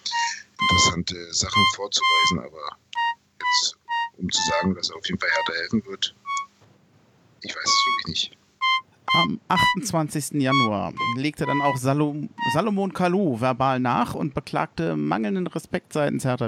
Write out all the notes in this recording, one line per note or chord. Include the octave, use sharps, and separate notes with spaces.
A#5
C6
C6
C6
A#5
B5
A#5
A5
A#5
C#6
C#6
C6
C6
B5
C#6
C6
B5
A#5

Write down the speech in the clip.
interessante Sachen vorzuweisen, aber jetzt, um zu sagen, dass er auf jeden Fall härter helfen wird, ich weiß es wirklich nicht. Am 28. Januar legte dann auch Salom, Salomon Kalou verbal nach und beklagte mangelnden Respekt seitens Hertha